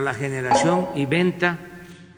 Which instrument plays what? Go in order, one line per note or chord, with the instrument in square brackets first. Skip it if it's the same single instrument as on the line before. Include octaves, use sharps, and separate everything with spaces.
[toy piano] C#5 G#5